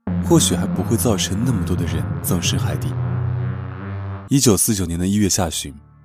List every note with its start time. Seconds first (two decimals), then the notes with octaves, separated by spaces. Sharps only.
0.07 F#2 F3
0.19 F2
0.25 F3
0.30 E2
0.37 F#2
0.41 F2 F#3
0.52 F3
0.64 F3
0.75 G#2 E3
0.87 G2
0.98 F2
1.10 F2
1.43 D#3
1.77 A2
1.88 A2
1.99 G#2
2.11 F2 C#3
2.28 C#3
2.44 G2 C3
2.56 G#2
2.62 B2
2.67 F#2
2.78 F2
3.12 F#2
3.80 G2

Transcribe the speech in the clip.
或许还不会造成那么多的人葬身海底。一九四九年的一月下旬，